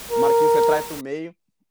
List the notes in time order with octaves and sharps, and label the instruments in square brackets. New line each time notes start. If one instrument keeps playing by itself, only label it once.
[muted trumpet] A#4